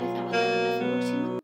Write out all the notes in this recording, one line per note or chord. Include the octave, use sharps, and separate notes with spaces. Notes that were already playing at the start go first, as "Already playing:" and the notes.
Already playing: B2 F#3 F4 G#4
A#3
B2 F#3 B3